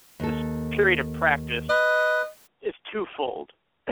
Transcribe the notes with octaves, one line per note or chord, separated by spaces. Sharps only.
D#2 A4
B4 D#5